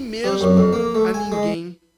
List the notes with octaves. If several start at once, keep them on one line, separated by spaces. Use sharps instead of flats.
G3
F#2
F2
A#3
A3
G#5
G#3